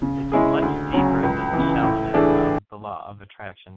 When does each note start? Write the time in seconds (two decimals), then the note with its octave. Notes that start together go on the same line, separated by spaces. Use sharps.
0.02 C#3
0.32 G#3 C#4 E4 G#4
0.62 D2
0.93 C#3 F#3 C#4
1.23 C#2
1.53 C#3 E3
1.83 A2
2.14 E3 A3 D4 G#4